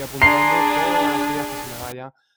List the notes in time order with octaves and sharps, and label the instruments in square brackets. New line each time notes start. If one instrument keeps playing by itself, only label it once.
[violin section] D4 G#4 [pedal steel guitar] A#5 C6 [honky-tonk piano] C7